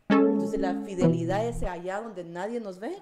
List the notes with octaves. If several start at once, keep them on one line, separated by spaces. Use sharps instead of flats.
G#3 C#4 A4
B2 E3